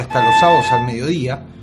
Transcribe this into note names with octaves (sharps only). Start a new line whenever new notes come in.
A5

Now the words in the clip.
hasta los sábados al mediodía,